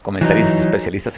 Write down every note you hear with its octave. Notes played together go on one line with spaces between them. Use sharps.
E3 F#3 D#4